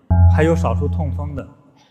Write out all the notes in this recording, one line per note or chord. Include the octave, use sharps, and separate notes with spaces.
F2